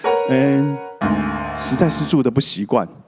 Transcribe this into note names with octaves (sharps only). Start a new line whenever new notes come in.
A#4 B4 C#5 F#5 A#5
G#1 D2 G#2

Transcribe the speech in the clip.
嗯，实在是住的不习惯，